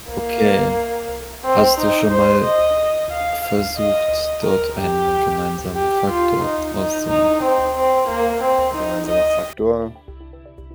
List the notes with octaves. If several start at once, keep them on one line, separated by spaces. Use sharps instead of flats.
A#3
C4
D#4
C5
D#5
F5
F5
D#5
A#4
G4
G4
F4
D#4
D#4
D#4
C4
C4
A#3
C4
D#4
D#5